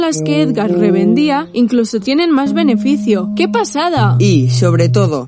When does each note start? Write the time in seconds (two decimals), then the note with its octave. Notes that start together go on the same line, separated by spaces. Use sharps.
0.13 D#3
0.66 F3
2.46 G#3
3.97 B2